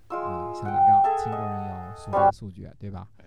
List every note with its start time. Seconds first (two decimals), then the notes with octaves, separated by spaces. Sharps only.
0.10 G#3 F4 E6
0.65 F#5 G5
1.04 G#4 A4 E5
1.32 D#5
2.13 G3 C4 C#4 F#4